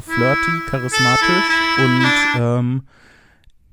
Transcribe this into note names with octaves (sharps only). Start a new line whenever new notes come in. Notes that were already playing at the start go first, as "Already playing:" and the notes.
E4
A4
E4
E4
E4
E4
D4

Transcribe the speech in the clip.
flirty, charismatisch und ähm,